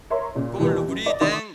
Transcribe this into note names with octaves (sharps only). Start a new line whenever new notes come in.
A#4 C#5 E5 C6
A#2 C#3
D#2 A#2 E3 G3 B3
F#2
D5 D#5
D2 D#3 D5 C6 D#6